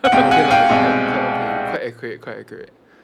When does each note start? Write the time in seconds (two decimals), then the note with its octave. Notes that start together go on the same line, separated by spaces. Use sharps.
0.05 F#5
0.12 C2 B2 G#3 C4 F5 G5
0.31 F#5 G#5
0.51 F5 G5
0.69 C2 B2 G#3 C4